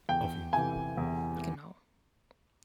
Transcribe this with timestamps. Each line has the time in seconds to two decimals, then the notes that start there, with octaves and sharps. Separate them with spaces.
0.09 E2 G5
0.53 C3 E3 G#5
0.97 E2